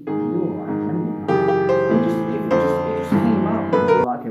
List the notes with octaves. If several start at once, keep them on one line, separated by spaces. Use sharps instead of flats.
G#2 D#3 G#4
G#2 D#3
F#2 C#3 E3 G4
G4
C5
A2 E3
F2 D3 C5
G2 E3
F#2 D3 B4
A#4